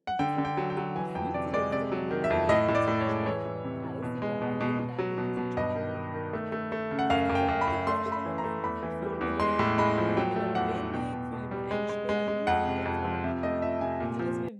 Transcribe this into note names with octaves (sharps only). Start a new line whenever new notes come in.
F#5
D3 G5
D3
G5
F#3
G5
F#3
E3 G#5
F2 G5
C3 D5
G#3 D5
C3 D5
F#3
D#3
E5
F2
A2 D#5
A2
D5
A2
C#5
G#3
E3 C#5
E3
C3
E3
B2
G#3
B2
B2
B2
F#3
B2
B2
G2 D#5
D#3
D#3
D#3
A3
A3
A3
C#3
F#5
F#2 F5
F#2
G5
F#2
B5
F#2
A3 C6
A3
B5
E3
A#5
A3
E2 B5
E3
G3
E2
G#3 C6
A2
G#3 B5
F3
F#3 G5
A3
E2 F#5
E2
B2 G5
B2
B2
G3
G#3
G#3
G#3
G#3
F2 F#5
C3
F2
F3
C3 E5
A3 D#5
F3 E5
C3 G#5
A#2
F3